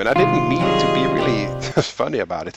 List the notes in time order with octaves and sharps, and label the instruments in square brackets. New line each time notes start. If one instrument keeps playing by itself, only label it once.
[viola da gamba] C3 [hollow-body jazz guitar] D#3 G#3 E4 [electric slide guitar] F4
[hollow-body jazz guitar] D#3 F#3 G3 [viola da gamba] G#4 D#5
[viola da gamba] C3 [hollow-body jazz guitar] G4 B4 D5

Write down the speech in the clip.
And I didn't mean to be really funny about it.